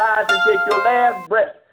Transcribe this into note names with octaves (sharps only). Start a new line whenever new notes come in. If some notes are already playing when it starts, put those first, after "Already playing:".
Already playing: A5
F5
C5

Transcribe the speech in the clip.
eyes and take your last breath